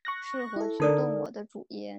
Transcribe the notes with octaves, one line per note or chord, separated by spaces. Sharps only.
C#6 F#6 A#6
E4 A4
D3 D#4 A4 A#4 D5